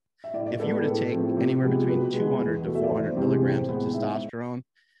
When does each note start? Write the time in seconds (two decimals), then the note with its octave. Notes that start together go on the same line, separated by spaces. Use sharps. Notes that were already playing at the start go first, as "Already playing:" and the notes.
0.24 E5
0.34 A2 D5
0.47 D5
0.59 G#3 B3 A4
0.72 B4
0.85 A2 A4
1.11 F3 A3 C4
1.37 C3
1.62 F3 G#3 B3
1.89 B2 B4
2.14 G#3
2.19 B3
2.39 E2
2.65 B2 A3
2.75 E5
2.84 D5
2.91 E2 C5
3.17 C3 E3 G#3
3.42 A2 C5
3.68 G#3 B3
3.94 G#2 E5